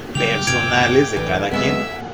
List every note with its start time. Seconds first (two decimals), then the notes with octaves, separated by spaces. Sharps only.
0.15 C#3 F#3 G3 G5 D6 F7
0.47 D2 G2 C3 F3 G#6 D7 F7
1.17 A1 D3 E3
1.52 D2 F#3 G#3 B3 C4 E5 E6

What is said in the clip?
personales de cada quien.